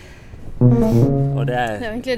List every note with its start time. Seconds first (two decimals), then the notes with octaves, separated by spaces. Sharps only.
0.61 B2
0.71 A#3
0.82 A3
0.92 A#2
1.02 C#3